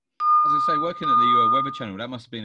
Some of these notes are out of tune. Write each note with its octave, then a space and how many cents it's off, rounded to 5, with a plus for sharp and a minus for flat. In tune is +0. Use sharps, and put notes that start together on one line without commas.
D#6 -40
D#6 -35